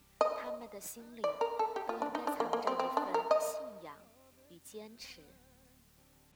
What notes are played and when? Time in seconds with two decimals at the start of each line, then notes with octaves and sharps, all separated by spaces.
0.21 D#5
1.24 D5
1.41 A#4
1.59 A4
1.76 G4
1.89 F4
2.02 D4
2.15 D#4
2.27 D4
2.40 A#3
2.53 A#3
2.67 C4
2.79 C4
2.97 D4
3.14 A#4
3.31 D#5